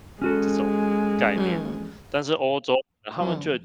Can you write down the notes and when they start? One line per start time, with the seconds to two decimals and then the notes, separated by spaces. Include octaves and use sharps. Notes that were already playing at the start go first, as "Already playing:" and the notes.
0.22 G#3 C#4 F#4 A4